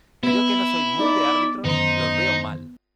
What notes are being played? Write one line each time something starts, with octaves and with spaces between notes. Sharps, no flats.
B3 E4
D#4 D5
F#2 D#3 D#4 C5